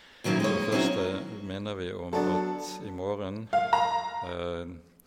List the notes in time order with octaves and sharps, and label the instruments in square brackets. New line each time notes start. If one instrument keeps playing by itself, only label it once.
[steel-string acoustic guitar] A#2 D#3 F#3 A#3 C#4 E4
G#3 A#3 C#5
E3 F#3 C4 C#4 D#4 F#4
[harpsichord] F#3 B3 [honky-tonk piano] D4 A4
[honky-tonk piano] F5
A#5